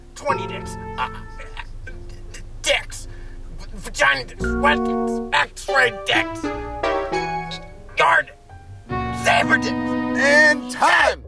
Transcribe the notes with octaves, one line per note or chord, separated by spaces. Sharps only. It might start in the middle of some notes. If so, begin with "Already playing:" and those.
A2 F3 F#4 G4 A4 A#5
A#1 A#3 F#4 F6
G4 D5
E4
D4 G#4
D#4 E4 G4 A#4 C#5 E5
E3 F#4 G#5 C#7
F2 A#2 C#3 F#4
B3 D#4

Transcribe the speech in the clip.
20 dicks. Uh, dicks. Vagina dicks. Wet dicks. X-ray dicks. Yard. Saber dicks. And time.